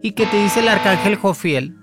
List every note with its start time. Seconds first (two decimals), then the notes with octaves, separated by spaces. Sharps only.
0.20 B3 A4